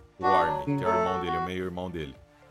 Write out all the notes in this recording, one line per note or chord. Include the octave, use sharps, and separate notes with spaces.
D4 F#4
F#3
F#3
A3 A4
F#4
F#4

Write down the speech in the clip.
O Army, Sim. que é o irmão dele, o meio-irmão dele.